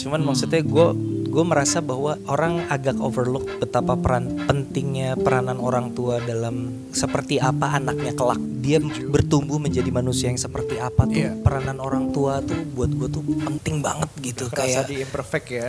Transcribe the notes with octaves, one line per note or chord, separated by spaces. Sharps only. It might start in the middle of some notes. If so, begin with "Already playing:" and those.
Already playing: C4
D3
A2
G3
D4
G3
F4
A3
G4
F3
D4
F3
G3
A#3
A#4
C4
C4
D3
A4
A3
D#4
D#3
F2
C3
A4
A3
G4
C4
D4
D3
D#4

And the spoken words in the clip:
Cuman maksudnya gue gue merasa bahwa orang agak overlook betapa peran pentingnya peranan orang tua dalam seperti apa anaknya kelak. Dia bertumbuh menjadi manusia yang seperti apa tuh Iya. peranan orang tua tuh buat gue tuh penting banget gitu Kerasa kayak di imperfect ya